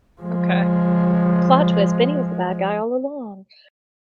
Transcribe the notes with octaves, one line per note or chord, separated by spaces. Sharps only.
F3 G#3